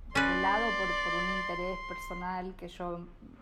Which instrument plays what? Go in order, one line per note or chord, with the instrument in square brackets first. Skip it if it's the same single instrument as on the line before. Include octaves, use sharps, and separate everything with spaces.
[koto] C#4 B4 [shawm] D5 [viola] C6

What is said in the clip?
por un lado, por, un interés personal que yo